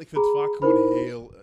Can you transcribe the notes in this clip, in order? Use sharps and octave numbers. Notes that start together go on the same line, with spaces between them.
G#4 A#5 B5
D#4 E4 A#4 C5 B5